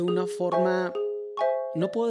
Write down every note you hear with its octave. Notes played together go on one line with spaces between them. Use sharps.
G#4
C5 E5 G#5 C#6
G#4
C5 E5 G#5 C#6
D5